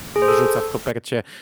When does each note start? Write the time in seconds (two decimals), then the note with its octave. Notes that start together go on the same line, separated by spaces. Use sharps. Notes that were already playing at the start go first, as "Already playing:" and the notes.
0.16 G#4
0.22 C5
0.28 A4